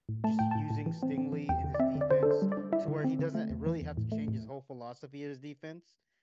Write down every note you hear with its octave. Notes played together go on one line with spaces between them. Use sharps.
A2
A3 A5
A2 G5
A2 A5
A2
E3
C4
C4
E3
E2 G5
D3
D5
C4 E5
D3
D5
D3 C5
D4 A4
C5
G3
D5
D4
E4 E5
D3
C4
D3
A3
E2
E3
E2
A2
A3
A2